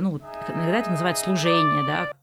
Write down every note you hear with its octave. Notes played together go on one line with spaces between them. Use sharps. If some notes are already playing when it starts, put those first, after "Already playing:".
D#4 G#4 D#5 E5
D5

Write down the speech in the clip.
ну, иногда это называют служение, да,